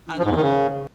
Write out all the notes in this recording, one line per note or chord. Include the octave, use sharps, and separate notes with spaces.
F3
G#2
E2
D#3
C#3